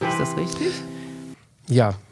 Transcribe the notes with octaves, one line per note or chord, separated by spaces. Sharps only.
C3 E3 C4 B4